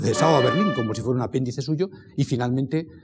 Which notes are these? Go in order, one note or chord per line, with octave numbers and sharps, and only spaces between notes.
F#3 C#4 D5